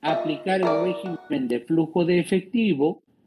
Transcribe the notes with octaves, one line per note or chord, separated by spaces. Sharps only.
F4 D#5 E5
E4 A#4 D5
F#4